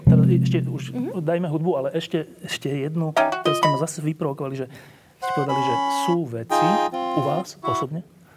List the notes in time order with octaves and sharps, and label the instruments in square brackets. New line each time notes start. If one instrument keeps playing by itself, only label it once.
[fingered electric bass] C3 F3 G#3 C4
[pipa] C#4 D#4 G4 [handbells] E5 G5
[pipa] F#4
[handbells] F4 [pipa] D#5
[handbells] D#5 C#7 [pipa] B5
[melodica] C5 F#5
C#4 B5
D#4 F4 G#4 G5
C4 F4
E4 F#4